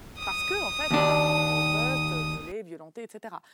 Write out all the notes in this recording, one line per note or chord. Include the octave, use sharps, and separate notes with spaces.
D#6
D#2 D4